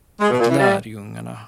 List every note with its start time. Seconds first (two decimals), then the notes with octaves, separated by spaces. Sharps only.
0.20 G#3
0.30 B2
0.40 A#2
0.50 E3
0.59 G3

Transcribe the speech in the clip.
att lärjungarna